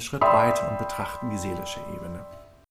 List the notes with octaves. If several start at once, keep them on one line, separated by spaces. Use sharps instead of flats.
D5 E5 G5 B5 C6 D#6